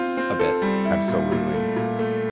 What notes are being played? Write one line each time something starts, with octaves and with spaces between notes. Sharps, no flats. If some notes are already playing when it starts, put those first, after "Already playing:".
Already playing: C4 F4
C4
A4
G3
E4
A#2
A#2
A3
A#2
A3